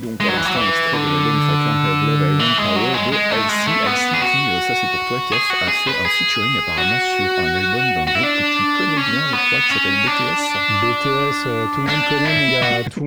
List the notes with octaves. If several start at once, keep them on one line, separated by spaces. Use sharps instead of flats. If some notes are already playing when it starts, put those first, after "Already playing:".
G#3
F#3
E3
F#3
E3
D3
E3
G#3
F#3
G#3
G#3
A3
G#3
A3
B3
G#4
F#4
G#4
F#4
G#4
B4
G#4
F#4
F#4
E4
D4
C#4
B3
C#4
D4
D4
E4
F#4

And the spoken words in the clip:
donc à l'instant un extrait de l'album If I Can't Have Love, I Want Power de Halsey. Halsey qui, euh, ça c'est pour toi, Kef, a fait un featuring apparemment sur un album d'un groupe que tu connais bien, je crois, qui s'appelle BTS. BTS, tout le monde connaît mon gars, tout